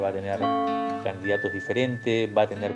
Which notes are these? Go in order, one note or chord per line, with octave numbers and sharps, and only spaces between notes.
C#4 A4 F5 C#6
A6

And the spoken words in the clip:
va a tener candidatos diferentes, va a tener